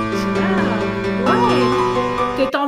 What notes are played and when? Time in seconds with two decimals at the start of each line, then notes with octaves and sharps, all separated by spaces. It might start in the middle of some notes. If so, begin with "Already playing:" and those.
Already playing: A2 D6
0.12 G3
0.35 G3
0.58 A2
0.81 G3
1.04 G3
1.26 B2 E6
1.44 D6
1.49 B2
1.61 C6
1.72 B2
1.78 B5
1.95 B3 C6
2.18 B3 D6